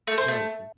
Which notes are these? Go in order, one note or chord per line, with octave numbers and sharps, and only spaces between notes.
A3
C5
A3